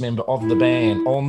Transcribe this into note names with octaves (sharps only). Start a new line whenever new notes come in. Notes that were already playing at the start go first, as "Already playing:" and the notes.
E4